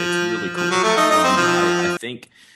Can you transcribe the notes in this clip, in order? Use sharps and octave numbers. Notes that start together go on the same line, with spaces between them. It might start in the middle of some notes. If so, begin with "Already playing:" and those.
Already playing: F3
F3
F#3
A3
D#4
D#4
C4
F3